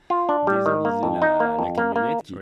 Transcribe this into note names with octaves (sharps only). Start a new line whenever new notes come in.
F4
D4
G3
D#3
A#3
F2
D#4
A#3
F2
A#3
A#3